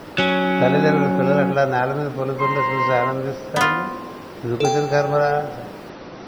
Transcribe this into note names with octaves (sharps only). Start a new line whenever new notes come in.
F#3 C#4
C5 A#5 C6
B3 F4
A4 G5